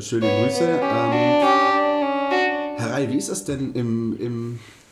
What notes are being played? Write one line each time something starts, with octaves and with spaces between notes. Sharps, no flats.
B3 C#5
B3
C#4 G4
D4 F#4
C#4 G4
D4
C#4
D4 F#4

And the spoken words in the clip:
Schöne Grüße. Ähm, Herr Rey, wie ist das denn im, im